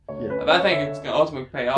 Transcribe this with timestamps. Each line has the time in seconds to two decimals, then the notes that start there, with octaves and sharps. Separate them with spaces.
0.09 D2 C#5
0.29 C#4 B4
0.49 C#4 C#5
0.71 D3 E5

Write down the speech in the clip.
Yeah. But I think it's gonna ultimately pay off.